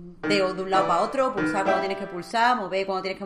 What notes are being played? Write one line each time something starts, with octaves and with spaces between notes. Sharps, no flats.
D#3
E3 D5
D#3 B4
G3 E4 G4 E5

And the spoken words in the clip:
dedo de un lado para otro, pulsar cuando tienes que pulsar, mover cuando tienes que